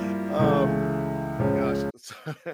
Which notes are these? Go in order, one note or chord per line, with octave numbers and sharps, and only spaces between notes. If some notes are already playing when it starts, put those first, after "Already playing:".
Already playing: G2 F3 A#3 E4
C#2 C#3 E3 A3
C#2 C#3 F3 C#4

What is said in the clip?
Um, gosh,